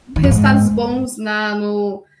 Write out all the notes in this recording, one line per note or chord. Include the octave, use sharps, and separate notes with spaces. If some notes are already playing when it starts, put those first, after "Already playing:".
D#3
F2
G#2